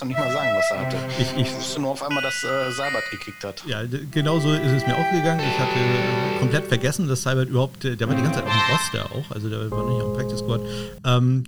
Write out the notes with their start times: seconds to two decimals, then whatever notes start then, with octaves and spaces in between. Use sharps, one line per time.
0.14 E5
0.77 C3
2.11 F#6 B6 D#7 F7 F#7
2.49 D#6
2.83 A#6 C7 D7
4.15 E4 G4
4.84 G5
5.39 G3 F#4 A4 B4
8.04 A2 C#3 C4
8.47 A5 C6 D6 E6 G6 A#6
9.71 G1 A#2 G#3 G#4 C5 C6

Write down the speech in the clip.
noch nicht mal sagen, was er hatte. Ich, ich, ich wusste nur auf einmal, dass äh, Seibert gekickt hat. Ja, genau so ist es mir auch gegangen. Ich hatte äh, komplett vergessen, dass Seibert überhaupt, äh, der war die ganze Zeit auf dem Roster auch, also der war nicht auf dem Practice Squad, ähm,